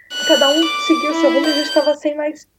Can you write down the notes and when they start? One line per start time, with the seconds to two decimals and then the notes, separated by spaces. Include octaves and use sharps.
0.14 F#6
0.65 D6
1.13 E4
1.46 G6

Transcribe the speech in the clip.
cada um seguiu o seu rumo e a gente tava sem mais.